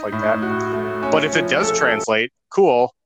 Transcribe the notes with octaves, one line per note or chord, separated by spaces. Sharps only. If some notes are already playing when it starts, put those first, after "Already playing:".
Already playing: D#4
A2
F#4
A3
C#4
F3
A4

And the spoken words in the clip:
like that. But if it does translate, cool.